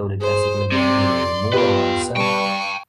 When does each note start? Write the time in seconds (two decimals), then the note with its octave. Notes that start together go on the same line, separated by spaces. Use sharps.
0.21 G#4 C5
0.72 C3 C4 D5 C6
1.53 B3 F4 G4 B4 G5
2.16 G3 G5 A5 C#6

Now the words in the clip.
udah dikasih kelebihan ilmu wawasan.